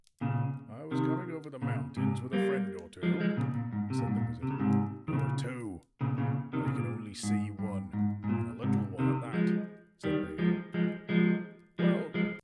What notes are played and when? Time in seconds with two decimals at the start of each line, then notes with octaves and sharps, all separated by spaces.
0.21 A#2 C#3
0.91 C3 D#3
1.62 A#2 C#3
1.97 G#2 C3
2.33 G3 A#3
3.03 F3 G#3
3.20 F3 G#3
3.37 A#2 C#3
3.55 A#2
3.73 G#2
3.90 C3
3.99 A#2
4.08 G#2
4.17 A#2
4.42 C3
4.51 C#3
4.60 G#2 C3
5.08 D#3
5.13 A#2 C#3
6.01 A#2 C#3
6.18 A#2 C#3
6.53 C3 D#3
6.65 A#2 C#3
6.77 A#2
7.23 G#2
7.59 G2
7.93 G#2
8.24 G#2
8.29 A#2
8.63 G#2 C3
8.99 C3 D#3
9.33 F3 G#3
10.04 D#3 G3
10.38 F3 G#3
10.74 F3 G#3
11.09 F3 G#3
11.79 F3 G#3
12.14 F3 G#3